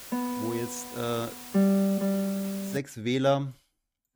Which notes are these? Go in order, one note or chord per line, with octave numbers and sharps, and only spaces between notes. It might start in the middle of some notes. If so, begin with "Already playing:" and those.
B3
G3
G3